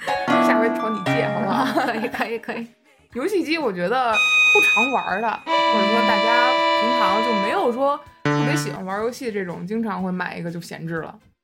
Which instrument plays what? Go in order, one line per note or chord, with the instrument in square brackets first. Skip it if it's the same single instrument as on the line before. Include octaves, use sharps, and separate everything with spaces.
[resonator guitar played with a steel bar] C#5 F#5 G#5
[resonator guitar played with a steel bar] F3 D4 E4 [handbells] B3
[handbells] D6
[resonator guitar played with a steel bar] C#3 G5 [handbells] D#5
[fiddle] D#6
E4 D5
[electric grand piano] D3